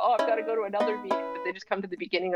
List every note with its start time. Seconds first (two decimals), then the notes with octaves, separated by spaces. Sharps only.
0.19 C#4 D#4 E4
0.80 B3 D#4 B4
1.11 C#4 E4 B4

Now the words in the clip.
oh, I've got to go to another meeting, but they just come to the beginning